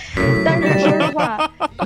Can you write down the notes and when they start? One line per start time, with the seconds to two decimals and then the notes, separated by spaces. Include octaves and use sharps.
0.17 F#2 A2 B6
0.63 G3 A6 E7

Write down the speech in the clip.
但是说实话，